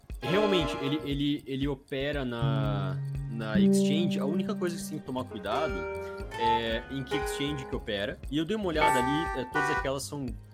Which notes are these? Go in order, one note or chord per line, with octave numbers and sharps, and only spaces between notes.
D4 A#4 D5 E5 G#5 C6
C#3
G3
G3 A#4
A3 A4
B3
G#3 A#4 B4 G5
G4 A5 C#7
F#4 G4 B4